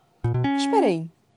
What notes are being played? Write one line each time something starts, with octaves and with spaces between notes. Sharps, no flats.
A#2
B2
C#4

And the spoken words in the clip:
Esperei.